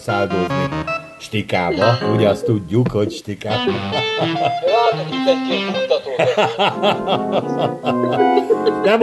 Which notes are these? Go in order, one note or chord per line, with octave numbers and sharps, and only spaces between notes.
F4
F3
C#3
D#2
E5
C7
B2 F#4 C5 D#5 E6 G6
E3 G#3 C#4 F#4 G#4 C5
B3
G2
A4
E3
F5
A4
D#3
C4
G3
C5
G#1 G3 A3 F4 A4 C5
F2 C3 G#3 A3 F#4
D3 F3 A#3 B3 G#4
B2 C5
C4 F4 G#4 B4 F5 F#5
F#1 A3 D#4 F#4 G#4 C5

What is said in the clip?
száldozni stikába, ugye azt tudjuk, hogy stikába. Látok itt egy-két buktatót. Nem